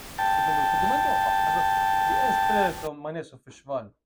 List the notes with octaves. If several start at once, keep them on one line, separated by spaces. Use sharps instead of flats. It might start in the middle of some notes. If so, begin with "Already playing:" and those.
G5 A5